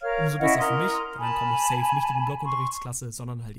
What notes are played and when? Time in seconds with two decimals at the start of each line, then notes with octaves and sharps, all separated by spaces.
0.01 A#4 C#5 F5 F6
0.39 C#4 E4 D#5 F#5
0.59 A#4 A#5 C6 D#6
1.19 G#5 A5 B5
2.44 C6 C#6